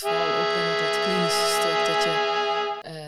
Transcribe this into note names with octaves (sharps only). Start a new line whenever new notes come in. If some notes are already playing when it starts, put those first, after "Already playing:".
G#4 E5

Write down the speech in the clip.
vooral ook binnen dat klinische stuk dat je...